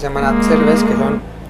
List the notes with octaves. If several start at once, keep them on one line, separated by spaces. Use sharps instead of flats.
G#3 A#3